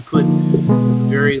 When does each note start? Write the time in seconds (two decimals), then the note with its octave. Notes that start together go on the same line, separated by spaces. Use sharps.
0.14 D3 F3 A#3 D#4
0.67 B2 G#3 B3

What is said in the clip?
put a very